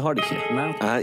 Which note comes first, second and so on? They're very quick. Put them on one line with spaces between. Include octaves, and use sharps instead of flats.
D#5 G#4 A4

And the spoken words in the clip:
har de ikke. Nei, okay. Jeg